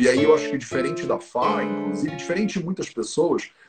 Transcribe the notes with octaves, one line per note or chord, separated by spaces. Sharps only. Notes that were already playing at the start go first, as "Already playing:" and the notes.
A3 D4 A4 C#5
F3 E5
D3 G#3 A3 D4 B4 C5
C#4 F4